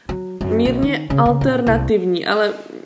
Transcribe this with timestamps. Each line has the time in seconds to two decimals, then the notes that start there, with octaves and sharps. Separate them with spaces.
0.09 F#3
0.41 F#2
0.65 B1
0.82 D#3
1.10 C#3
1.26 C#3
1.41 A#2
1.67 C2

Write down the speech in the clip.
mírně alternativní, ale